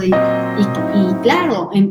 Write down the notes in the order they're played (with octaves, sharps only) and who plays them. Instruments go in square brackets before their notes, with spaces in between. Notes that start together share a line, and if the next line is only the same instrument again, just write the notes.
[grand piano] A#2 F#3 C4 [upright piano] D#5
[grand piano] A2 F#3 C4 D#4